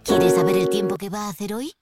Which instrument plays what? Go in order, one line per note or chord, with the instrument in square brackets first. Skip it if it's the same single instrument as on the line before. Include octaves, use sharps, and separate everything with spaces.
[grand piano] A#3 C#4 F#4 A4 C#5